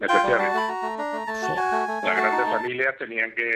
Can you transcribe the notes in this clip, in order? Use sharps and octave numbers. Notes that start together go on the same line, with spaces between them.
F4 G5
G3
F#4 A5
A3 B5
F#4 A#5
A3
D4 A#5
A3
A3 A5
F#4
F#4 G#5
A3
A3
A3
F#4 A5
D#4
A3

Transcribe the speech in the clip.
Efectivamente. Fo. Las grandes familias tenían que...